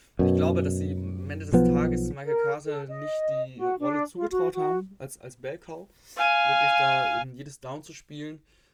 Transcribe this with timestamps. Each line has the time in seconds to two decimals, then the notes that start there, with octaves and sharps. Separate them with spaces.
0.19 F#2 B2
1.53 B1 F3 B3
2.25 A#4
2.67 A4
2.89 D#5
3.57 F#4
3.79 D4
4.16 F4
4.31 F#4
4.54 F#4
6.17 F5 G#5